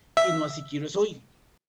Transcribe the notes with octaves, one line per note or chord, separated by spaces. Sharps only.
E5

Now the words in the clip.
y no así quiero es hoy,